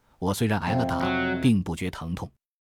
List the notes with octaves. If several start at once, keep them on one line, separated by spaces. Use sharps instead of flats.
F2 C3
F#3